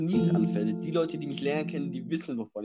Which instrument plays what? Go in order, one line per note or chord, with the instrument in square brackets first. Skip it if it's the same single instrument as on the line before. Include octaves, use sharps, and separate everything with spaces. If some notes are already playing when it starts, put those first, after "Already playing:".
[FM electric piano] E3 F3 A3 F4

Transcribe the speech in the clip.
Niesanfälle. Die Leute, die mich länger kennen, die wissen, wovon